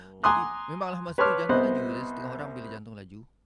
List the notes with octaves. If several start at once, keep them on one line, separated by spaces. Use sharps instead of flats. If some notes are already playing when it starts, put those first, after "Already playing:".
G#5 A#5 C6 D6 D#6 F#6
B4 C#5 A5 C6 D6 F6
C2 B3 C5 D#5 F#6